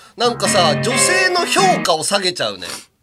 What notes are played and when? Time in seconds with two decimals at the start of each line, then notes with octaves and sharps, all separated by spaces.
0.25 C#2
0.45 G2 C#3 G3 A3 C4 D#5
0.90 G4 C5 C#5 D#5 F5
1.38 B3
1.58 E3 F#3 G#3 A#3 D#4